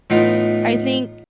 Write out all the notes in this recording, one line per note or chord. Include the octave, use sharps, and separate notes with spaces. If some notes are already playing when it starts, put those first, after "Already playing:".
A2 E3 B3 D#4 F4